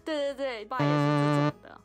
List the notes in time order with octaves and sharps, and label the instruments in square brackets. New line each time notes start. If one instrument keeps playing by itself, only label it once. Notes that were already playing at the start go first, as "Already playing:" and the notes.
[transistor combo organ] D3